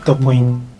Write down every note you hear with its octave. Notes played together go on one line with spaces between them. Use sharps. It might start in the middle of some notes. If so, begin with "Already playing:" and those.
C3
C3
B2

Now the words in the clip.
ットポイント。